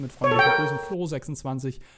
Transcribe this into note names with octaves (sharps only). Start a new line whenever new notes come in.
C#5
A4
G5
A#4